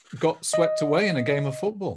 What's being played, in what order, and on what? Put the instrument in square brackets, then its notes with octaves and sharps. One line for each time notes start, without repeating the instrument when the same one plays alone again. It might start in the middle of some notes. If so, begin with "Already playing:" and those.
[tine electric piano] D#5